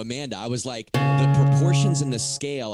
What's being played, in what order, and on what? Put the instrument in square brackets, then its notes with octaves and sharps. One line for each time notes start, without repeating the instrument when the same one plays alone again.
[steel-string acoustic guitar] C#3